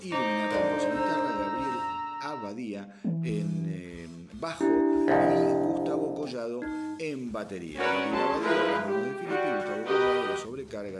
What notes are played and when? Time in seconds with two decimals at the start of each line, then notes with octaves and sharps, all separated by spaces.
0.12 D#4 C5 D6
0.50 A#2 D3 G#3
0.91 A#5 E6
3.05 E3
4.61 D4 E4 G4
5.08 C2 F2
6.62 D#4
7.77 C#4 F#4 A#4 B4 C#5 D5
8.10 F#3 G#3 C#4 A5 C6
8.40 F3 G#3 E4 F4 A#4 B4
8.86 G4
9.25 G3 F#4
9.86 F#4 G4 A#4 B4 D#5